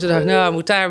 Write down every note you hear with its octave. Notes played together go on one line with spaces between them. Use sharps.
A4 C5 C#5 A#5